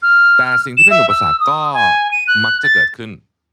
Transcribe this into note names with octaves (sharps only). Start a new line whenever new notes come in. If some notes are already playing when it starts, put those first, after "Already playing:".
F6
E7
E5
E6
D#6
G#5
D#7
F#6
A6